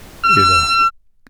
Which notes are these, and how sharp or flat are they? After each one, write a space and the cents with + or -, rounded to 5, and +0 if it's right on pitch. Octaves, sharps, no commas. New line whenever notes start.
E6 +45